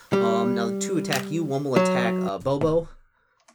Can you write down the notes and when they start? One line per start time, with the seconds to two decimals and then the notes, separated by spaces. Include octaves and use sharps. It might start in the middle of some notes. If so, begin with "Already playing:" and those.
0.13 G3
1.76 F#3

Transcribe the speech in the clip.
Um now the two attack you, one will attack uh Bobo.